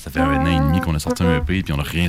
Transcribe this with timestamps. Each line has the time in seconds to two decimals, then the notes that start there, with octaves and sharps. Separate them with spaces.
0.15 C4
0.25 C#4
0.34 C4
0.43 C#4
0.52 C4
0.61 C#4
0.69 C4
1.06 B3
1.21 B3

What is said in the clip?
Ça fait un an et demi qu'on a sorti un EP, puis on n'a rien